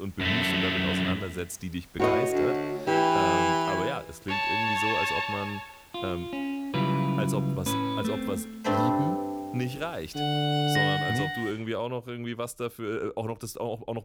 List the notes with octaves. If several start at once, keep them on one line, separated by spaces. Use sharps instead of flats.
F#2 A3
A2 F#4 C#5 D#5
D2
E3 G4
C#5 A5
F4
C#4
C#3 F#3 G3 E4 F4 B4
A2 C#4 B4
A3 C4
G2 A3 C4 D4 B4 C5
D3 F#5
A#6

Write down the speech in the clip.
und bemühst und damit auseinandersetzt, die dich begeistert. Ähm, aber ja, es klingt irgendwie so, als ob man ähm, als ob was als ob was lieben nicht reicht. Sondern als Nee. ob du irgendwie auch noch irgendwie was dafür, äh, auch noch das auch, auch noch